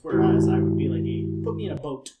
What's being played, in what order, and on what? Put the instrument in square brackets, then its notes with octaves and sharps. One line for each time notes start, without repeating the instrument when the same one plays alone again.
[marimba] G2 D#3 G#3 E4 F#4 G4